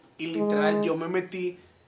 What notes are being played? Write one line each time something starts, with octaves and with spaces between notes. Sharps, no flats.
G#3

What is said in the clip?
Y literal, yo me metí